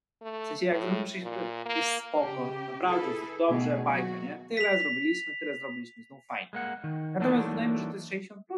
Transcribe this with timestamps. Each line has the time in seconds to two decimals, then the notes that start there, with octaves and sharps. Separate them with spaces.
0.22 A3
0.70 A2
1.22 A#2
1.66 A#3
2.23 C#3 G4
2.86 E4 G#4 A4 B4
3.49 B2 D#3 A3 G#4
3.86 F#3 A#3 F#4
4.57 B6 F7
6.53 G#3 A#3 F#5
6.84 D#3
7.20 E3 F#3 A3 A#3 D4 D#4